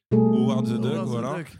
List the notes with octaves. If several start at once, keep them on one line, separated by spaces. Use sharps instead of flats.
B2 G3 A3 A#3 G#4 A4